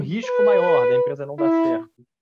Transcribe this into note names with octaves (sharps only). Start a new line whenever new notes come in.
B4
E4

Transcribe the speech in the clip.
risco maior da empresa não dar certo.